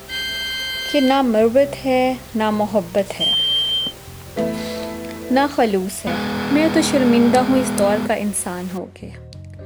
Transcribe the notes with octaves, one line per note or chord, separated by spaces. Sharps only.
G6 C7
G7
E3 A3 B3 E4
G#3 B3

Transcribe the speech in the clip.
کہ نہ مربت ہے، نہ محبت ہے۔ نہ خلوص ہے۔ میں تو شرمندہ ہوں اس دور کا انسان ہو کے۔